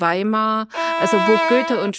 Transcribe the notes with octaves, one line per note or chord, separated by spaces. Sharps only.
E4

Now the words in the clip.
Weimar, also wo Goethe und